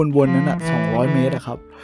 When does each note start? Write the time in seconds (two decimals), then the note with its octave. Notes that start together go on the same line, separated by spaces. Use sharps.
0.24 F3
0.61 E3
1.05 E3